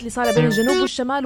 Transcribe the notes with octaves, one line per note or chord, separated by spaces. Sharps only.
D5
D#3
A6
F#4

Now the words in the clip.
اللي صارت بين الجنوب والشمال